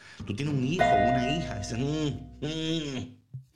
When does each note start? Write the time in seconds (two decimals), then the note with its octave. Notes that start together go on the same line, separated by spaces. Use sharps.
0.20 G2
0.46 G#2 F3
0.79 B1 B4 D#5 F5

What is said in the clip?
Tú tienes un hijo, una hija, y dices, "Mm, mm,